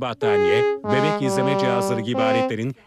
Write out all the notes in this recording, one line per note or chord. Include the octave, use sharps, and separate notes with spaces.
G#4
G#3
G3
C4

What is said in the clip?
battaniye, bebek izleme cihazları gibi aletlerin